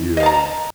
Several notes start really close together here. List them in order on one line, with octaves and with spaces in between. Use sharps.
D#5 F5 A5 A#5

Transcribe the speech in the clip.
Ihr,